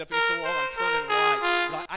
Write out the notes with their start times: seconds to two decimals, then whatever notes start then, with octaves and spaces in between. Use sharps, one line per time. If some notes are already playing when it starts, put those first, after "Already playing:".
0.12 A#4
0.44 C5
0.77 A#4
1.09 G#4
1.43 F4